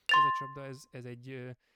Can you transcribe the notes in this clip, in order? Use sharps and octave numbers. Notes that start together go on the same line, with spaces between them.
C6 A6 F7